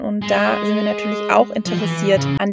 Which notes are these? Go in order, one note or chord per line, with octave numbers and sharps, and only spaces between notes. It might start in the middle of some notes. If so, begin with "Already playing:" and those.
G#3
F3
E3
C#3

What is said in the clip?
Und da sind wir natürlich auch interessiert an